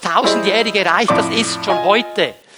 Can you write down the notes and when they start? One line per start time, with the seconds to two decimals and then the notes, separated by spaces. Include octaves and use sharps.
0.24 G3 E4 G#4 C5 D#5
1.08 F2 A2 D5 D6
1.69 F4 D#5 G#5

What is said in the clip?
tausendjährige Reich, das ist schon heute.